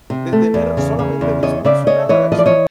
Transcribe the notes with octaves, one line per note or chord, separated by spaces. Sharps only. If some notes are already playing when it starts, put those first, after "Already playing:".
C3
A3
E2
C#3
C#3
E2
E2 C#5 D#5
C#3 D5 E5
C#3 C#5 D#5
E3 C#5 D#5
F3 D#5
D5
C#5 D#5